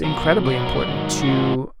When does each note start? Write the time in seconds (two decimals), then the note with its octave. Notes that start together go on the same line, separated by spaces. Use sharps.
0.04 B2 F#3 A#4
0.45 B2 F#3 D5
0.55 B4
0.66 A#4
0.76 D5
0.86 G#2 D#3 F#3
1.22 F#4
1.27 G#2 D#3 F#3 F4